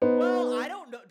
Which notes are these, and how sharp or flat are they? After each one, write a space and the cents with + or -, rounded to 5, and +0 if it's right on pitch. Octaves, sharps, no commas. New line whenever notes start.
B3 +0 D#4 +0 C5 +0